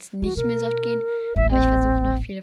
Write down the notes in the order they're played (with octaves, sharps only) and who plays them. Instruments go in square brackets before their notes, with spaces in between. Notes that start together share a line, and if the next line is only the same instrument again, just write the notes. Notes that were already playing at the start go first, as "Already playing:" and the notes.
[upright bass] E3 [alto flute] F#4
[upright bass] B2 [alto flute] A#4
[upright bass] D#1 A1 [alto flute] E5
[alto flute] C4